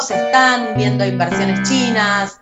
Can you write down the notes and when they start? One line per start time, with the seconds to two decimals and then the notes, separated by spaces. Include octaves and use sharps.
0.11 A#3 D5 F#5
0.75 C3 B3
1.31 C2 G3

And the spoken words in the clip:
se están viendo inversiones chinas,